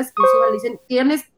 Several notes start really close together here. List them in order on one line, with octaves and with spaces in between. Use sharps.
D#6 C#6 C5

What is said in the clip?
exclusiva le dicen, tienes